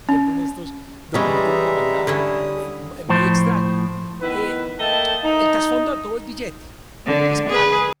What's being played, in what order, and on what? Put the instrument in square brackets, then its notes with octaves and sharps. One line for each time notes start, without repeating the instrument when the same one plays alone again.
[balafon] C#4
[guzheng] E3 C#4 [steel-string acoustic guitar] G3 D#5 [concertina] G#3 E5 A#5
[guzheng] D3 C#4 E4 [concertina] D#6
[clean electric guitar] A2 F3 C5
[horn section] D#3 B3 E4 B4
A3 A#3 D#5 E5 G5 A5
D#4
[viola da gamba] D3
G#4 B4